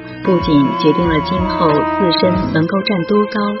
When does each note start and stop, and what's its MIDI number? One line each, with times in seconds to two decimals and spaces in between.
0.25 1.67 53
0.25 1.67 73
0.25 2.03 83
1.40 2.50 63
2.22 2.62 44
2.22 2.62 52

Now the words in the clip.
不仅决定了今后自身能够站多高、